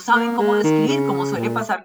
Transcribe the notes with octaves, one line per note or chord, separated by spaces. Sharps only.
A#3
G#3
D#3
C#3
A#2